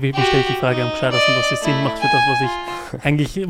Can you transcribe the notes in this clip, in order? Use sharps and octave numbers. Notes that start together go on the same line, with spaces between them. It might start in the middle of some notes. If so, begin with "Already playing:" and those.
F#4 G4
D#4
D5 D#5
A3 E4
G#5
F4